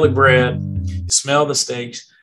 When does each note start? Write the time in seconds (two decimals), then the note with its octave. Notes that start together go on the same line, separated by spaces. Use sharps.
0.03 G2 C4
0.27 D3
0.40 B3
0.51 G2
0.76 F2